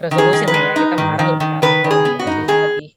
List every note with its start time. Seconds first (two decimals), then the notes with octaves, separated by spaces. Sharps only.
0.11 D#3
0.18 G#4
0.33 D#3
0.48 B4
0.54 G#3
0.76 D#4
0.98 D#3
1.19 D#3
1.40 D#3
1.62 D#3 B4
1.84 D#3
1.91 G#4
2.05 B3
2.19 F#4
2.27 D#4
2.48 D#3 G#4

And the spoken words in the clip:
resolution nih ya. Kita mengarah lebih ke arah itu lebih lebih lebih